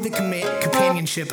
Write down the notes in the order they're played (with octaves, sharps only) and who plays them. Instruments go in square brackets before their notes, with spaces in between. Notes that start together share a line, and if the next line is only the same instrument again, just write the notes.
[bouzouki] E5 F5
G#3 C4 C#4
[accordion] C4 [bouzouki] A5